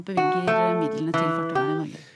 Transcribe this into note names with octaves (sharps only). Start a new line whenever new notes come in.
F#4
A3
E3
G4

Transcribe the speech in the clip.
bevilger midlene til fartøyvern i Norge.